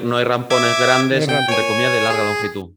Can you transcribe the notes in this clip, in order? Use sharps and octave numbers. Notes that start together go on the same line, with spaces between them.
E5 D6 G#6
G5
C#5 G#5
G#4